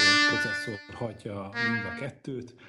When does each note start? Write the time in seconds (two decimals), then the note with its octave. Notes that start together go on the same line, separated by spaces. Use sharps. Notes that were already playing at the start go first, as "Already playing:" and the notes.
Already playing: D4
1.54 A#3